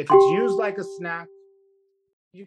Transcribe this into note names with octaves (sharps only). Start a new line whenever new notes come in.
G4 G5 C6